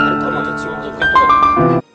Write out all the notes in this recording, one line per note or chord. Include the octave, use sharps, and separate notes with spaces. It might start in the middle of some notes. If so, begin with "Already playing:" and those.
Already playing: D3 A3 E6 F6
G6
C6
D6
D6
C3 E3 B3 F4